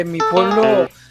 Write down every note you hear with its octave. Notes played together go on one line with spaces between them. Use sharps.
A4
A#3
G#4
C3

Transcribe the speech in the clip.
en mi pueblo